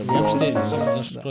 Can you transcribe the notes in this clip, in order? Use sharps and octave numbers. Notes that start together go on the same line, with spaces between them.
A#5
D#3
A#5
C#4
D#5
G#2 C#5
A#4
A#3 D#5
C#5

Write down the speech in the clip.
je bio Uopšte, ozbiljan. samo da znaš, da.